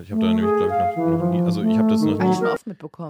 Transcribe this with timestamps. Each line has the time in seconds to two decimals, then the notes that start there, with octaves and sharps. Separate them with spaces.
0.11 A3
0.41 G#4
0.70 F5
0.96 E3
1.18 F3
1.61 A3
2.00 D#3
2.18 F#3
2.41 A#4